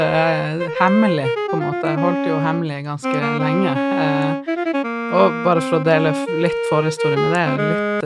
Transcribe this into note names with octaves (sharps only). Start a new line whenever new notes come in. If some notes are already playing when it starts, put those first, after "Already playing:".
Already playing: C5
C5
A#4
C5
A#4
G#4
G4
F4
F4
E4
C#4
C4
A#3
C4
C#4
E4
F4
E4
C#4
A#3
C4
C4
C#4
A#4
A#4
G#4
C4
G#3